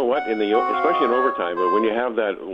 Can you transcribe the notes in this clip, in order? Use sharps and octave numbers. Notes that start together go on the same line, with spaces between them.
F#5
C4 F#4 F#5
F5
D#5
C#5
C5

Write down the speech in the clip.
know what? In the especially in overtime, but when you have that